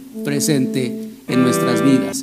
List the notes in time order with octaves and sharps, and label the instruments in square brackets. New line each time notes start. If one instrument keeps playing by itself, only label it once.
[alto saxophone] A3
[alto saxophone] E3 [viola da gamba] G3